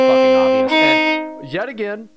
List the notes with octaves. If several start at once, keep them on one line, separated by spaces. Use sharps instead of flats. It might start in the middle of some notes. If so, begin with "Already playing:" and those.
Already playing: C4
D#4